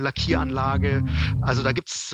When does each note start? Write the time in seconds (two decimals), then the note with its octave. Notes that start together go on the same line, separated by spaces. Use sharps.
0.17 D1
0.31 C4
0.54 D1
0.72 F#2
0.91 C3
1.07 D#2
1.20 G#1
1.36 B1
1.53 A#2